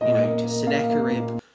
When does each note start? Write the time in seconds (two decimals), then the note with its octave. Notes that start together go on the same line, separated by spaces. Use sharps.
0.01 A#2 D#5
0.24 A#3
0.45 A#3
0.67 A#3 F5
0.89 A#3
1.10 A#2